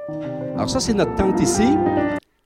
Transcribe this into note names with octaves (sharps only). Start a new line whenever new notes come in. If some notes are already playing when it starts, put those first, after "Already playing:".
Already playing: D5
D#3
C3
C3 C5
F2
C2
C2
A#2 A4
C2 D#4
G2 F4
F4
G2
G4
G2 G4
F4
F3
D#4
D4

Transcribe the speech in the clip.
Alors, ça, c'est notre tente ici.